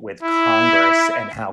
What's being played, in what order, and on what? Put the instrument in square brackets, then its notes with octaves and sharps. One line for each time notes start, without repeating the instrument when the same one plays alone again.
[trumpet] E4